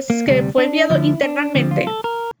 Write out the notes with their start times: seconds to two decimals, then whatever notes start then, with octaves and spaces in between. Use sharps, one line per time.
0.10 A#3
0.26 D2 C3 G3
0.58 D4
0.90 D2 D3 F3 E4
1.23 D4
1.55 D2 D3 F3 C4
1.71 F4
1.87 A4
2.04 A#4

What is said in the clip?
que fue enviado internamente